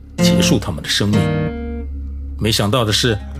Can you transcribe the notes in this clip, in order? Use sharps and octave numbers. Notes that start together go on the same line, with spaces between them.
A2 F3
G2 D#3 A#3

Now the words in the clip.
结束他们的生命。没想到的是，